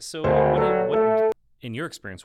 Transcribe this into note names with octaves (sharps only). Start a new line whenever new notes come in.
G#1 D2 C5
G2 F#3 A4
A3 A4